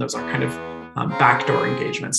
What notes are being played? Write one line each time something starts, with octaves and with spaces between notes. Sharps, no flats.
E2 B3
C#3 C4 F5 A#5
G#4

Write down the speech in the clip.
those are kind of um, backdoor engagements.